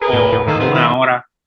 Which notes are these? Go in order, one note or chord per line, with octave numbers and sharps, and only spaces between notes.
G#4 A#4 B4
A2
A2
D#3 A#3 D#4 A4
B3 C4
E4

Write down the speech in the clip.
O una hora